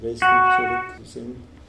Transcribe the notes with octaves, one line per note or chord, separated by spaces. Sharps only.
F#4